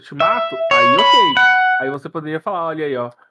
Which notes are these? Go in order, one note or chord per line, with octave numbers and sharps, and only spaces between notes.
E5
C#5
B5
F#5